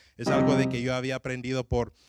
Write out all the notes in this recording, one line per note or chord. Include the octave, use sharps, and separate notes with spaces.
F2 C3 G3 D#5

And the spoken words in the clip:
es algo de que yo había aprendido por,